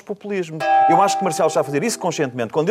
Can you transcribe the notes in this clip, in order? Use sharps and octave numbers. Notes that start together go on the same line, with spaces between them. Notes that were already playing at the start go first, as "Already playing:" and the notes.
E4 G4 D#5